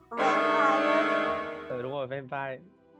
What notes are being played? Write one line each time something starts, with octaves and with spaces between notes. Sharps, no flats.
D#3 G#3 A3 B3 D4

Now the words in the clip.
Vampire á. ừ đúng rồi vampire